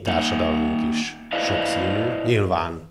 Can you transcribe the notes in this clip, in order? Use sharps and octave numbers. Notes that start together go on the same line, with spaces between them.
A#3 D#4 F#5
E4 B4 C5 D5 D#5 F5